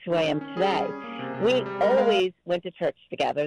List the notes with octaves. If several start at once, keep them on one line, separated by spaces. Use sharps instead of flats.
D#3
C#4
C#4
G3 G#4
C#4
C#4
A#3
C3
C3
G3
G3
G#3 A#4
G#3 F5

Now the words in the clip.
who I am today. We always went to church together.